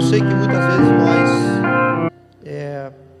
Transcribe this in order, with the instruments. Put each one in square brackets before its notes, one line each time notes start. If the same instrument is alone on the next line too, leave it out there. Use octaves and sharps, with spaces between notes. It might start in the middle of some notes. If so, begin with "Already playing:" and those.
Already playing: [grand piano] C3 E3
[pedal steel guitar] G3
C4 F4
[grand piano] A#2 D3 [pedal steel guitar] G3
[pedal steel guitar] C4 F4
G3
C4 F4
E3